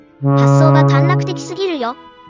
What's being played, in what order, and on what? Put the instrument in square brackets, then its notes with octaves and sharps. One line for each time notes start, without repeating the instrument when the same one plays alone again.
[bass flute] C#3